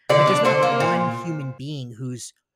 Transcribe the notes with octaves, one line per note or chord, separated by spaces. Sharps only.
D3 D5
D4
D3 C5
A#3
A#2